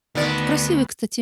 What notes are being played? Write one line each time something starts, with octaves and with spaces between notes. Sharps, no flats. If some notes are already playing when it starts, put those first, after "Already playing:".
D2 D#3 B3 D5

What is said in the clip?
Это красивый, кстати,